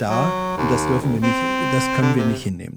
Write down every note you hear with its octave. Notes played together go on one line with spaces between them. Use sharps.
F#3
D#2
D2
C4
D3
C3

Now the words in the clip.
da und das dürfen wir nicht, das können wir nicht hinnehmen.